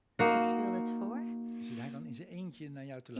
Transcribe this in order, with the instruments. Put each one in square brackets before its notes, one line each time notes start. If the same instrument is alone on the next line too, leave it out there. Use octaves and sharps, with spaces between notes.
[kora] A#3 D#4 F#4